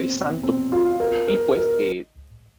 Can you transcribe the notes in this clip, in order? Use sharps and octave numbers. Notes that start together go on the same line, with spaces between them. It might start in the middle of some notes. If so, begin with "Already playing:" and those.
Already playing: C4
C4
C4
F4
A#4
A#4
A#4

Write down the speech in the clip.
el santo. Y pues, eh,